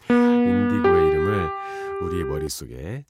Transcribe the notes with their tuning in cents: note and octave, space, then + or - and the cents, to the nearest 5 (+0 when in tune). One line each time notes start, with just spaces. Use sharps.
B3 -40
G4 +5